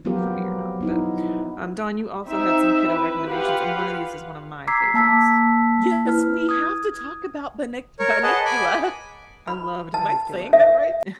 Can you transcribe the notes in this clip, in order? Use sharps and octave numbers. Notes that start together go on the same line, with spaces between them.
F3 F#3 B3 F4 G4 A#4
B3 D#4 E4
C4 D#4 E5
E4 B4
F4 G4 B4 F5 F#5
A#5 D6 E6 G#6 B6 C7
A#3 A5 E6 B6
E4 B4 F6
D#6 G#6
A#4 C#5
G#4 B4 D#5 F#5 A5
G#5 B5 D6
B5
A5
E5